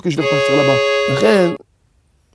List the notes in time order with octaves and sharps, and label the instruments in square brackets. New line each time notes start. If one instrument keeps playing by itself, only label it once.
[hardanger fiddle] G#4 C#5